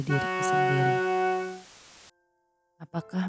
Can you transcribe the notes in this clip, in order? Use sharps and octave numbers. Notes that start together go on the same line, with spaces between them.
F#3 F#4 F#5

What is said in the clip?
diriku sendiri. Apakah